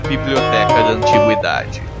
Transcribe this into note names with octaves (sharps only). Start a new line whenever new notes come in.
D#3
D#3 F#4
F#3 D#4
D4
D4